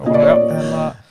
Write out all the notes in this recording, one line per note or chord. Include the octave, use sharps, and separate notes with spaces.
A#2 D#5
D5
C#5
D5
A#3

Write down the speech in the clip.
Og bara, já, hérna,